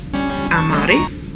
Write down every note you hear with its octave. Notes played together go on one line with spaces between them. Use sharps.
G3 C#4
A5 C#6
D3 F#3 G#3
A#5 C#6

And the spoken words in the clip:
are Māori